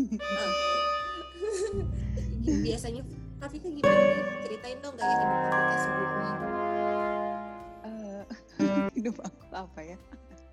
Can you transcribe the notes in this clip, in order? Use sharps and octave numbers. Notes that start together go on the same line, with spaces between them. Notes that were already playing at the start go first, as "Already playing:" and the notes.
D5 D#6
B1 F2 G#2
A1 C3
F3 G3 B3 C#5 D5
D#3 F#3 C4 F#5 A#5 G#6
C6 D6 G#6
G#3 F4
G3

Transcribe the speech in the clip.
Oke. Biasanya Kafika gimana nih? Ceritain dong gaya hidup Kafika sebelumnya. Eh, hidup aku apa ya?